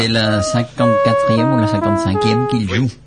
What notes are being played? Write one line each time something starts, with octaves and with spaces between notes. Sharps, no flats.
D#5
C#5
D#4
E4
G#4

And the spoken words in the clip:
c'est la 54e ou la 55e qu'il joue.